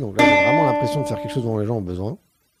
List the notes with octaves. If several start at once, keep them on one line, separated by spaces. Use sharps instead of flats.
D4